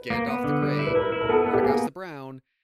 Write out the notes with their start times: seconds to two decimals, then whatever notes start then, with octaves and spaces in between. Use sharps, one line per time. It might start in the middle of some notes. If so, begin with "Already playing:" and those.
Already playing: B4
0.10 A#3
0.27 B3
0.44 D3
0.62 G3
0.79 E4
0.87 B4
0.95 E4 A#4
1.12 E4
1.21 A#4
1.29 B3 A4
1.46 B3
1.53 G4
1.64 A#3 G#4